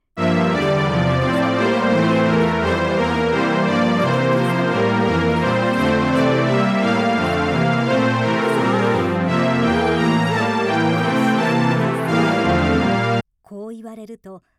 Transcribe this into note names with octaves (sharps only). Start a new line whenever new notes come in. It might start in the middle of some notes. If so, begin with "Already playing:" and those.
G2 F3 A#3 E5
E2 D3 G3 D5
E2 C3 F3
A2 F3 C4
A2 G3 A#3 C5
A2 E3 A3 C4 C5
E2 E3 A3 A#4
F2 E3 G3 C5
E2 E3 A#3 A#4
C3 E3 G3 A#3 C5
G2 F3 A#3 D5
C3 E3 A#3 C5
C3 F3 A#3
A2 G3 A#3 A#4
F2 E3 A#3 A#4
A#2 G3 C4 C5
F2 D3 A3 C4 C5
C3 E3 A3 C4 D5
C3 G3 A#3 E5
A2 G3 A#3 F5
F2 D3 A3 C4
C3 E3 A#3
A#2 A3 C4 C5
C3 E3 A3 C4 A#4
A#2 G3 C4
G2 F3 C4
F2 C3 F3 A#3 E5
E2 E3 A#3 G5
A2 E3 A#3 A#5
A2 G3 A#3 A5
A2 E3 A#3 G5
C3 E3 A3 C4
C3 E3 A#3 A5
C3 E3 A3
A2 E3 G3 A#3 F5
E2 D3 F3 A3 C4
A#2 G3 A#3